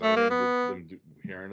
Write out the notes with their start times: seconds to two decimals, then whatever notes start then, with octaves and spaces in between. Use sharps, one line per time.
0.03 A3
0.16 A#3
0.30 B3